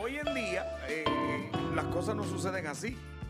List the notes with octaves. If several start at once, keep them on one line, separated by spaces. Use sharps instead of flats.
E5
G2 C3 D4 E4 A#4 C6
G2 C#3 E3 F#4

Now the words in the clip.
Hoy en día eh, eh, las cosas no suceden así.